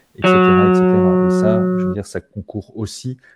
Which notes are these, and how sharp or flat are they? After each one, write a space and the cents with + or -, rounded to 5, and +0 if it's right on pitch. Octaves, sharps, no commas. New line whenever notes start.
F#3 -15